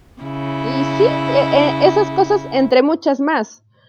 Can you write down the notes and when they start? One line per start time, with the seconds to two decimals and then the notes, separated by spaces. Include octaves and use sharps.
0.22 C#3 E4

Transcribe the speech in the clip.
Y sí, e, e, esas cosas entre muchas más.